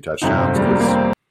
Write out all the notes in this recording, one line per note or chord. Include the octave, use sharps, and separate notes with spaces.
G1 F2 C3 D#4
C4
G3
A#3
G3
A#3
C4